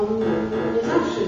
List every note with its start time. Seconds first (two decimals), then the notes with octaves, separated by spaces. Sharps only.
0.21 C#2 C#3 E3
0.52 C#2 C#3 E3
0.83 C#2 C#3 E3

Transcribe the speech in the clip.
on nie zawsze